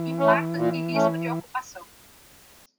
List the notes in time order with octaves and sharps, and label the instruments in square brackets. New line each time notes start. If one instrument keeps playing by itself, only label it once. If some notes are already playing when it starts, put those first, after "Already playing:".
Already playing: [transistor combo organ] E3
[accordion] A3 C#4
A#2
A3 C#4